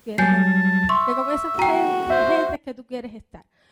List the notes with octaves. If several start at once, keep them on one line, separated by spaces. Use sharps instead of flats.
F#3 G3 G#5 A5 G6 C7
E5 C6 C#6
F#4 G5 A#5
C5 E5